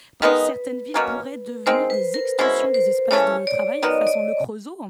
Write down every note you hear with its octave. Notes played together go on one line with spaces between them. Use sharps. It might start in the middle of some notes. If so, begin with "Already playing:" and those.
D#3 G#3 B3 D#4 B4
B2 F#3 A#3 C#4
D#3 G#3 C4 C5
B4
A#4
B2 G#3 C#4 E4 C5
C5
C#3 E3 A3 C#4 C#5
D5
D#3 F#3 B3 D#5
D5